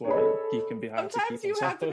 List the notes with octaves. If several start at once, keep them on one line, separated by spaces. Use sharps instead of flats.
G#4 A4 C#5 D#5 B5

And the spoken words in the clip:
what you can be hard Sometimes you have to of.